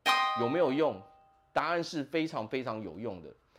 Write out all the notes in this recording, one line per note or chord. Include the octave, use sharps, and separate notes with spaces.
D#5 G5 C6 D#6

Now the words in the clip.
有没有用？答案是非常非常有用的。